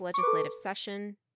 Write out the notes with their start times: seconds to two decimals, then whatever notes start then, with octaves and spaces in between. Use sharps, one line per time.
0.14 C#6
0.18 D6
0.23 B4
0.27 A4